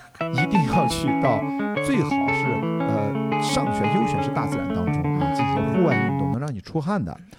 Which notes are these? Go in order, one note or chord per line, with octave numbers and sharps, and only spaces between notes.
E3 E5
C#4 F#5
A3 A5
E3 G#5
E3
C#4
D3 E5
C#4
G#3
D3 C#5
D3
C#4
C#3 A4
A3
E3
C#4
C#3
A3
D3 G#4
C#4
G#3
D3 G#4
D3
C#4
D3
C#4
A3
D3
D3
C#4
C#3 G#4
A3
F#3
C#3 F#4
C#3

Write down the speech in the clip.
一定要去到最好是呃上选优选是大自然当中啊，嗯进行一些户外运动，能让你出汗的。